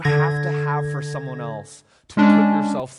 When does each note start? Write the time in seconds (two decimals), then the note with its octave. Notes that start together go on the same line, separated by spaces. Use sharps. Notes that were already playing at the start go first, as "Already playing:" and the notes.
0.05 D3 G#6 A#6
2.17 G#3 C#4 D4